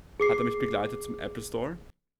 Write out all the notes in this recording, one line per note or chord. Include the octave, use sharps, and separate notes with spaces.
G#4 D6 C7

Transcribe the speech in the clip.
hat er mich begleitet zum Apple Store